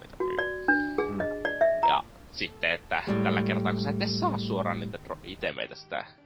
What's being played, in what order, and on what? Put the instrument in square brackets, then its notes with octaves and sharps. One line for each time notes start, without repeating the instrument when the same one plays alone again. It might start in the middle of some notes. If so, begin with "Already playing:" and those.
[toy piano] F#4
D5
D4
G#4
D#5
D5
E5
A#5
[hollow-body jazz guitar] A2 G3 G#3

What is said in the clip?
niitä myy. Mm. Ja sitten, että tällä kertaa, kun sä et saa suoraan niitä itemeitä sitä,